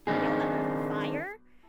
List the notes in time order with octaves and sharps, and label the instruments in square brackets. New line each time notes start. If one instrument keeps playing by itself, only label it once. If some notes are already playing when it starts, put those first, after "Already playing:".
[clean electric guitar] D#3 C4 D4 D#4 G#4